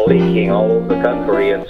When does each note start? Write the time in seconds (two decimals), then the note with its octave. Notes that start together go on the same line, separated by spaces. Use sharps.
0.07 F3 G3 C#4 G4 A#4
0.49 A#3
0.90 C#4
1.12 D4
1.33 E4